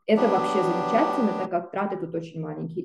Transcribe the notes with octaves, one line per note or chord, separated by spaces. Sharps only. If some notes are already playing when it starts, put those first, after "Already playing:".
F#3 B3 D4 G4